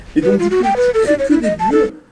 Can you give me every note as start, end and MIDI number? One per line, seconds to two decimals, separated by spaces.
0.23 0.35 71
0.39 0.48 65
0.51 0.61 66
0.64 0.74 79
0.77 0.90 71
0.94 1.03 69
1.07 1.14 74
1.19 1.26 73
1.30 1.39 64
1.43 1.53 75
1.59 1.72 81
1.72 1.82 69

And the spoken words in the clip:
Et donc, du coup, tu crées que des bulles